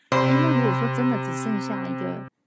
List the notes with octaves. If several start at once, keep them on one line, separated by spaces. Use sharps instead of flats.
C3 C5 B5